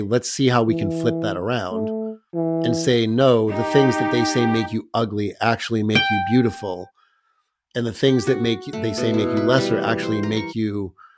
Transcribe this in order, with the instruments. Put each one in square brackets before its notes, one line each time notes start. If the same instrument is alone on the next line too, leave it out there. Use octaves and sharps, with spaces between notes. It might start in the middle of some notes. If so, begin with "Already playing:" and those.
[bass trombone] E3
A3
E3
[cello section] D#4 [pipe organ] G4
[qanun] G5
G4
F#4
A3
B2
E4
B4
G3
E3
C5
A#4
C#6